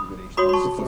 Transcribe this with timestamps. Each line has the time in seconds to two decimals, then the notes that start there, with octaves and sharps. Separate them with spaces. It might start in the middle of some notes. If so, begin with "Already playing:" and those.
Already playing: B5 D#6
0.37 F#4 C#5 B5 D#6
0.49 B5
0.53 A5 C#6